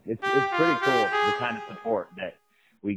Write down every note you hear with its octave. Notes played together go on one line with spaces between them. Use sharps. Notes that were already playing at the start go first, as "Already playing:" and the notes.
G4
F4
G4
G#4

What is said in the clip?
it's it's pretty cool the kind of support that we